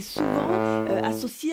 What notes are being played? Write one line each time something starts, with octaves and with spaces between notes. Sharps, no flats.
G#1
A2
A2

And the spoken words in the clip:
souvent associée